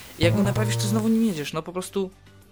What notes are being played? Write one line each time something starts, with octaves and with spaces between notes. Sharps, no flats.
A2
G#3
B2
A#2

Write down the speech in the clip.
i jak go naprawisz, to znowu nim jedziesz, no po prostu